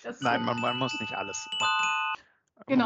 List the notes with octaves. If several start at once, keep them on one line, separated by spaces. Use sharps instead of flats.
A5 D#6 F#6 F#7
E7
F#7
E7
F#7
A5 C6 D#6 F#6 E7
E7
D#7